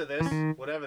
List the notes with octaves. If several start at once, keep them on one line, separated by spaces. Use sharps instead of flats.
E3
C#4
D#3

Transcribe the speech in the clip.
of this, whatever